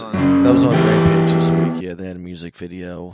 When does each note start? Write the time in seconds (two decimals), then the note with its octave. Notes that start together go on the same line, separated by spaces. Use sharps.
0.13 F#2 C#3
0.71 E3 B3 G4